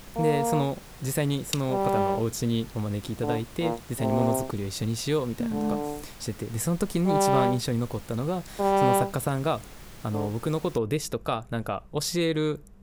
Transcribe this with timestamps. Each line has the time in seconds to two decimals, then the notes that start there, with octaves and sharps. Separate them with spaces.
0.16 A#3
1.70 G3
3.23 D3
3.61 A#2
3.99 C3
5.53 D3
7.07 G3
8.59 G3
10.13 D3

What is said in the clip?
でその実際にその方のお家にお招きいただいて実際にものづくりを一緒にしようみたいなのとかうんうん。しててでその時に一番印象に残ったのがその作家さんがあの僕のことを弟子とかなんか教える